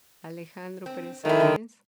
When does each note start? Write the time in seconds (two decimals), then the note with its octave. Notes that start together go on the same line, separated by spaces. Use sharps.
0.86 C4
1.25 D#3 A3 E4
1.40 D3